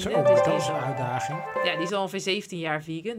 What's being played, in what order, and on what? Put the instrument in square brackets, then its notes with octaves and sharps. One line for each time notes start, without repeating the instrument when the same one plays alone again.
[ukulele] D5 [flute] G5
[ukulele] D5 [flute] A5
[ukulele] C5 [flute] G5
[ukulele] D5 [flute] A5
[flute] G5
E5
G5
A5
G5
G5
C5
A4
[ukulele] C5 [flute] D5